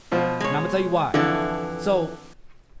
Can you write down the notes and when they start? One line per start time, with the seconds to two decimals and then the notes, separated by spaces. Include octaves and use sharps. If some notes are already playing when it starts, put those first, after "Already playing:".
0.12 B2 F3
0.40 G#3 C#5
1.14 F2 D3 E3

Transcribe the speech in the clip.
And I'm gonna tell you why. So,